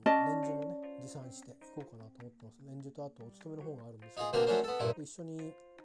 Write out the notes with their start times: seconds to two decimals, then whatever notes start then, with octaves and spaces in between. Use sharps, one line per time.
0.06 C#4 D5 D#5 A5
4.17 D#4 F4 G#4
4.33 B2 D3 A#3 C4 G4 A#4
4.46 F#3 A3 C#4 D4 A#4 C5
4.64 B3 A4
4.80 G2 A#2 E4